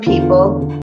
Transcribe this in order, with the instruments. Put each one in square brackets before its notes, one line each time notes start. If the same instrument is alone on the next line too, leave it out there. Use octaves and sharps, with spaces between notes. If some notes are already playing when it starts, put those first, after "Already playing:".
[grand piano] E2 D3 F4
F4
D3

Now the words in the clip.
people,